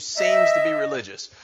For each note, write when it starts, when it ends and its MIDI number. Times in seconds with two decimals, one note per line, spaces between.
0.17 0.92 75
0.17 0.76 76